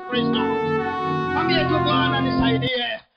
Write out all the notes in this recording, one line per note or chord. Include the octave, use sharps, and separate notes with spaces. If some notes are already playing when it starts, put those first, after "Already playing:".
Already playing: F#4
F#2 D#3 A#3
F#1 A4
F#2 D#3 A#3
F#1 F#4
F#2 D#3 A#3
F1
F2 C3 F3 C4
F1 F4
F2 C3 F3 C4
F1
F2 C3 F3 C4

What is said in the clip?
kristo. Mwambie tu bwana nisaidie